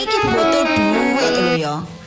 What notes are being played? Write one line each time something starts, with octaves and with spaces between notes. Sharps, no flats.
A4
G#4
F#4
E4
D#4
F#3 A3 C#4
C#4
E3 G#3 B3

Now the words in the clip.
iki butuh dhuwit lho ya.